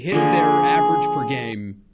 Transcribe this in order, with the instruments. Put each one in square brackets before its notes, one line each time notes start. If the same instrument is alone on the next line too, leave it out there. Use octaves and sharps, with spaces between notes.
[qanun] D3 F3 A#3 [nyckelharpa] G#4